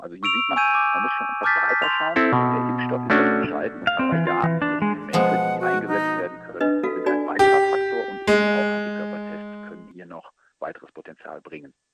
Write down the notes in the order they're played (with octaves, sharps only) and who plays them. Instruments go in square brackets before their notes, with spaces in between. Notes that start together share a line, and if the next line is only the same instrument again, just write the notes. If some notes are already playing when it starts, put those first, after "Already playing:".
[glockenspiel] C#6 E6 D7 F7
G#5 C#6 E6 G6 G#6 D#7
D6
A5 D6 F6 G6 A6 B6
B6
C6 F7
[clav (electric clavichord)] C4 E4 A4
B2
A3 C#4 D4 F#4
[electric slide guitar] F5
C4
E3
F4
E3
D4
G#3
[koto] B2 F3 G#3 [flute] F#5
[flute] F#4
D#4
[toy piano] D4 B4 D#5
F#4 A4 F5
D4 F#4 D5 G#5
[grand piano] G4
G#3